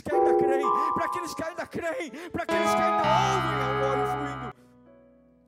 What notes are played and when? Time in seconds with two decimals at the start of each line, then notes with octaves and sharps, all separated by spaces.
0.11 F4 F#4 G#4 A#4 B4 G5
0.63 G#5 B5 C6 D6
2.49 G#3 E4
2.64 F#5 G#5 D#6
3.04 C2 G#5 A5 D#6
3.48 G#4 F#5